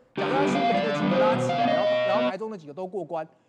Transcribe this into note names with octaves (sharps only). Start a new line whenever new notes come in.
D3 G4
G4
G3 B3
F5
D3 D5
G3 B3
C5
B2
F5
B3
D#5
B2
B3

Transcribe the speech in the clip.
假设他新北那几个拉起来，然后然后台中那几个都过关，